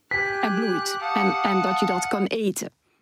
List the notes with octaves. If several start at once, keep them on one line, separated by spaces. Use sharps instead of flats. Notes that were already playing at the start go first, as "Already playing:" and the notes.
G4 G#5 F#6 B6
F5 F#5 A5 D#6